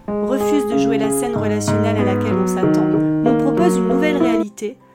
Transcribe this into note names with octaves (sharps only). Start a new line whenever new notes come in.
G#3
G#4
C#3
G#4
G#2
G#2
B3
F#3
D#3
D#3
A#3
F#3
A#3
E4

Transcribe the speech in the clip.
refuse de jouer la scène relationnelle à laquelle on s'attend, nous propose une nouvelle réalité,